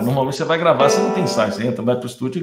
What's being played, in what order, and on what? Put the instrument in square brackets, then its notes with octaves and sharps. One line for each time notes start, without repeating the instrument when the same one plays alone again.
[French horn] G3 [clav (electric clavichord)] A3 B3 A4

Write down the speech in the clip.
Normalmente você vai gravar, você não tem ensaio, você entra, vai para o estúdio e